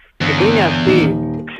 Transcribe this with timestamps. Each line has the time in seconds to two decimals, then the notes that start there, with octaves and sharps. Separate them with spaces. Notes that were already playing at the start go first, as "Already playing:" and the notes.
0.21 G1 E2
0.85 D#1 D#4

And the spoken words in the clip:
Η κρίνια αυτή